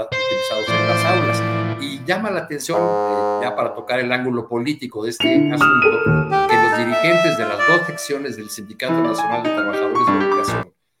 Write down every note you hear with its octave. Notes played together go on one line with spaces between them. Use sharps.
C5
A2 E3 F3 D5
G#2
E4 C#7 F7
D3
D#6 F6 E7
A4 A#4 D#7
D#2
G4
A4
D#4
E5
E5
F4
D5
E3
D5
G#5
A5
D#4
F6
G4
C#6
G2
G4
D6
A#1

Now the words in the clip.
utilizados en las aulas. Y llama la atención, eh, ya para tocar el ángulo político de este asunto, que los dirigentes de las dos secciones del Sindicato Nacional de Trabajadores de la Educación